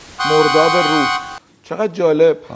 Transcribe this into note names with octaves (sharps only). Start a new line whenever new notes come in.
F#5 G5 C6 C#6 D#6 F#6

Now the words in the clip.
مرداب روح. چقدر جالب.